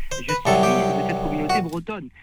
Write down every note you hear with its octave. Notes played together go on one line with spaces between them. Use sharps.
C5
B4
C2 C3 F#3 A4
G4
F#4